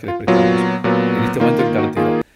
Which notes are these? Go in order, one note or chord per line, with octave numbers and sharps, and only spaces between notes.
F4
A#2 F#3 B3 F4
A#2 F#3 B3
D#3 A#3 F4
F4
D#4 F#4
D#3 A#3 F4 G#4